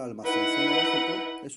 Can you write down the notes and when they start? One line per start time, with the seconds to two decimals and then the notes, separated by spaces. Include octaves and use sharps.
0.24 D#4 E4 B4 F#5